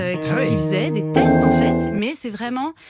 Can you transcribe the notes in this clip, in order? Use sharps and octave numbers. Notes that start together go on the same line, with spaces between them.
D#3
E2 C#4 A4 C5 G5